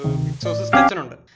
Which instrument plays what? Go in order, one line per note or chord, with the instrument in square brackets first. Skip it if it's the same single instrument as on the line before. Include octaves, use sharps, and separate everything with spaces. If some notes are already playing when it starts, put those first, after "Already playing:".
[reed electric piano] D2 C3 D#3
A2 D5
[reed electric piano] C2 C4 G#6 [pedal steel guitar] C#4 G4 F5